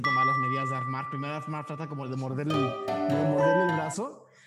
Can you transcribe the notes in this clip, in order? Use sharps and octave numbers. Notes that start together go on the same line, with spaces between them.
D6 B6
G4 D#5
D4 E5 F#5
E3 F#3
A5 B5 G6
F4